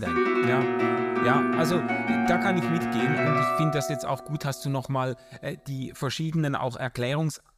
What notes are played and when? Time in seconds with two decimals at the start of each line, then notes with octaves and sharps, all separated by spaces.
0.06 B3 G4
0.16 F#4
0.25 B3 E4
0.35 F#4
0.43 A#2
0.61 A#2
0.79 A#2 E4
0.97 A#2
1.15 B3 G4
1.34 B3
1.52 A#2
1.70 A#3
1.88 C#4 F#5
2.07 A#3 G5
2.25 A#2 F#5
2.43 A#2
2.62 A#2
2.80 A#2
2.98 B2 G5
3.08 F#5
3.17 B2 E5
3.26 D5
3.35 E5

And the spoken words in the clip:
sein. Ja, ja, also da kann ich mitgehen und ich finde das jetzt auch gut, hast du nochmal äh, die verschiedenen auch Erklärungs